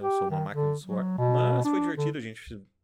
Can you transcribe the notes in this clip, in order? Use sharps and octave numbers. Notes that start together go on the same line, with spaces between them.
G4
D#3
D3
F#3
B2
D4
D3